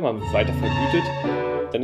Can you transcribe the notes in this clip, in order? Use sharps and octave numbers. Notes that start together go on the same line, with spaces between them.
E2 C#3 A4 A#5
C#5 A5 A#5
D3 D4 F#4 B4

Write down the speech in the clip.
man wird weiter vergütet. Dann